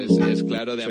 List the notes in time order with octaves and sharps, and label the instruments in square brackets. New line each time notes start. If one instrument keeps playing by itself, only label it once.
[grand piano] F3 G#3 C#4 F4 A#4